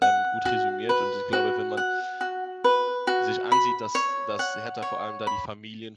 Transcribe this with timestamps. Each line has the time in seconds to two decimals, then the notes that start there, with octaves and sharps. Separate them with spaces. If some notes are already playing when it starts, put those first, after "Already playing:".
0.02 F#5
0.46 F#4
0.89 B4
1.33 F#4
1.77 F#5
2.21 F#4
2.64 B4
3.07 F#4
3.52 B5
3.95 C#5
4.39 F#5
4.83 C#5
5.27 B5